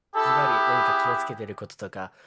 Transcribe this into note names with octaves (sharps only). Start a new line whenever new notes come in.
B3 E4 G4 A4
A4
G#4